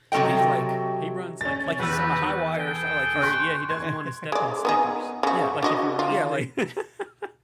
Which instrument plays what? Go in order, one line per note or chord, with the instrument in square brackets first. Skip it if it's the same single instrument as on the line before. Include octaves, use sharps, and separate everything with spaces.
[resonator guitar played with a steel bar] C3 F#3 A3 A4 D#5 G5
[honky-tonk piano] C#4 A6
[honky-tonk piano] E2 E6 [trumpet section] F#4 G4 B4
[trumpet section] G#4 A4 G5
[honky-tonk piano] C6 C#6 F#6
C6 G#6
[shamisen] G#3 D5
B3 D#4 G#4
C#3 F#4
D4 F#4 D#5
F4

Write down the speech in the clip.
but he's like he runs like he's, like he's on a he- high wire or something. Like he's, Or yeah, he doesn't want to step in stickers. yeah, Like if you're running. yeah, like.